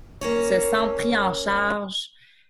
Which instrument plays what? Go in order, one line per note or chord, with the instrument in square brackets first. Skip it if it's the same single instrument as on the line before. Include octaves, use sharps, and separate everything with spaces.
[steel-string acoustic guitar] A#3 C#4 C#5